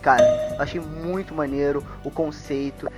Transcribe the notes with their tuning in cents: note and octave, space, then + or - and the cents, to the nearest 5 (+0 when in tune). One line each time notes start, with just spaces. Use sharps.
D#5 -20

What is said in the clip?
cara. Eu achei muito maneiro o conceito.